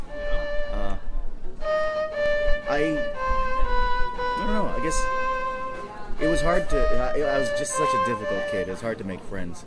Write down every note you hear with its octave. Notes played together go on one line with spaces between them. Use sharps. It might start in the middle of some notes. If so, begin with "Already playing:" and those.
D5
D#5
D5
D5
C5
B4
B4
C5
D5
D#5
D5
C5
D5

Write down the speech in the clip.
Yeah. Uh, I don't know. I guess it was hard to. I, I was just such a difficult kid. It was hard to make friends.